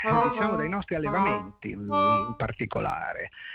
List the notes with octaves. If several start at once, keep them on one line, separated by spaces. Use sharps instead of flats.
A3
A#3
B3
A3
G#3
G3
G#3
D4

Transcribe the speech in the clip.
diciamo, dai nostri allevamenti in particolare.